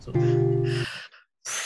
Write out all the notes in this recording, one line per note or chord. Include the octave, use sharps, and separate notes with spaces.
B2 D3 F4 G4